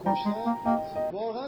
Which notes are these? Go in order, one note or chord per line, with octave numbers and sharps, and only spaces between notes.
G3 G5 A#5
G#3
A#3
A#3 D#5 G5
D#5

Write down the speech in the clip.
کشتن. واقعا